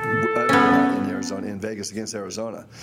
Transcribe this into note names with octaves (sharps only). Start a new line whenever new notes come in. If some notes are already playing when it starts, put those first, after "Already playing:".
Already playing: A4
B3 C#4